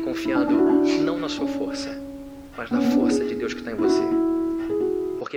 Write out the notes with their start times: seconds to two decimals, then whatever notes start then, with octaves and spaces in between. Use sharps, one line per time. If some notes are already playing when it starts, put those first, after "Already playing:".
Already playing: E4
0.25 E4
0.35 D4
0.47 D4
0.53 E4
0.58 F#4
0.70 D4
1.38 C#4
2.71 B3
2.75 C#4
2.84 B3
2.92 D4
3.00 E4
3.10 G#4
3.78 E4
3.84 F#4
3.89 E4
4.00 F#4
4.11 E4
4.69 G#4
4.80 F#4